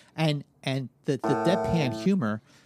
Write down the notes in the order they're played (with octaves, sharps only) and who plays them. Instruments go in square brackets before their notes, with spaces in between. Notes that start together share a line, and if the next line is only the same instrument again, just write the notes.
[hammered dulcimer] A2 [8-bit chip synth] E4 A#4 F#5